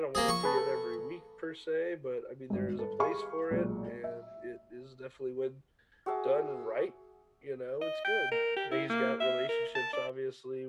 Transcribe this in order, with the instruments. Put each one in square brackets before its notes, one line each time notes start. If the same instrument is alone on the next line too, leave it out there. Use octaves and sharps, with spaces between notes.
[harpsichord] A#3 G#4
[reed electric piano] F3 [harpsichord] C#6
[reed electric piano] G#4 B4 A5
A4
[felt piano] G#1 G2
A4 B4
G4 G#4 F5 B5 C#6
B1 A#2 G#3
E5
[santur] F#4 G#4 E5 A5
[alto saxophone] D#5
G5
A#4
G4
E4
A#3
E5
A#4
A5
D5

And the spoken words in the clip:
don't want to see it every week per se, but I mean there is a place for it, and it is definitely when done right. You know, it's good. He's got relationships, obviously,